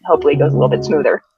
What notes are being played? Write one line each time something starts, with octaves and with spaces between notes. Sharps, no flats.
F#4
C#3
G#3
F#4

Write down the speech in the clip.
Hopefully, it goes a little bit smoother.